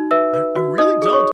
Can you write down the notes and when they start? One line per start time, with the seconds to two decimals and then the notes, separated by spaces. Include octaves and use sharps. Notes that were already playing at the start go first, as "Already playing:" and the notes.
Already playing: D#4 F#4
0.11 B4 E5 E6
0.34 B4
0.56 F#4
0.78 D#4 D#5 D#6
1.02 G#4 D#6
1.13 C#5 C#6